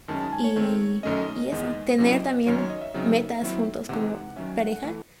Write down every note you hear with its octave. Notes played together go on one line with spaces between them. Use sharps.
F#2 D#3 G#3 C#4 A5
A5
G#5
C#5
D#3 A3 C4 C#5
F#2 D#3 A3 C#4 D#5
E2 D#3 G#3
C3 F#3 C#4 E4
F#2 D#3 F#3 C#5
C#5
D#5
E5
C#3 F#3 C4 D#4
D#3 F#3 C4 E4
C3 E3 G#3 D#4 F#5
D#3 F#3 C#4 E5
G#5
F#5
F#5
E3 A3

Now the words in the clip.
y, y eso, tener también metas juntos como pareja,